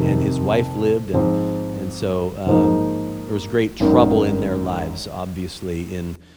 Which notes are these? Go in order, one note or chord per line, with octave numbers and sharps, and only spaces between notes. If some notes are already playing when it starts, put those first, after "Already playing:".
Already playing: F2 C3 D#3
G#2 F3 C4
G#2 F3 A#3 D#4
G#1 F#2 D#3